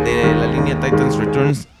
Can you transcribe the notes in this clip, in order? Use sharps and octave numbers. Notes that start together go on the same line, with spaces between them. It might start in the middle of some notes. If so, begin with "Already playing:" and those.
Already playing: D#2 G#4
D#3 G#3
D#2
D#3 G#3
G#4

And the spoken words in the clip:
de la línea Titans Returns